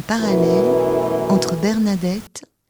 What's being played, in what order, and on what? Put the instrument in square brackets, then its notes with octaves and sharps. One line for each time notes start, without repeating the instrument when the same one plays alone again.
[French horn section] F#2 B2 E3 A3 E4 A#4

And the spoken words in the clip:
parallèle entre Bernadette